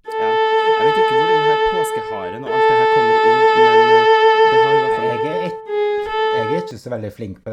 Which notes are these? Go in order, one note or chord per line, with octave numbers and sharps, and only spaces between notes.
A4
A4
G#4
A4